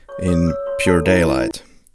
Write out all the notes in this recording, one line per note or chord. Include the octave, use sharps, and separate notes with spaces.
C#5 C#6
C#5 D#6
C#5 E6
C#5 C6
A4 A5
E4 E5
E4 D#5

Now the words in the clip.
in pure daylight.